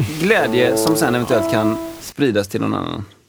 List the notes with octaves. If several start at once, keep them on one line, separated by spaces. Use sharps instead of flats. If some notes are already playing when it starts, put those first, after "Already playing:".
A2
E4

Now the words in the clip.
glädje som sen eventuellt kan spridas till någon annan.